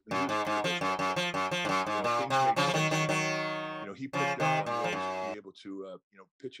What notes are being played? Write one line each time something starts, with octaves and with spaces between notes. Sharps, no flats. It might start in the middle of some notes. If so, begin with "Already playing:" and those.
F#2
G#2
G#2
F3
F#2
F#2
F3
F#2
F3
G#2
F#2
G#2
A#2
C3
C#3 F3
F3
D#3 F#3
D#3 F#3
D#3 F#3
C#3 F3
C3 D#3
A#2
F3
F#2